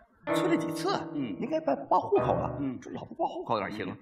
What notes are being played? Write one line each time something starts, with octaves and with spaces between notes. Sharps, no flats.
D#3 E3 D4
D2 B2 D#5